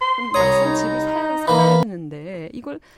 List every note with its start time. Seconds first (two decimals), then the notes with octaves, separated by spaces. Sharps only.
0.01 C6
0.34 C2 C#5 A#5 D#6
0.65 D#4
1.48 E3 A#3 B5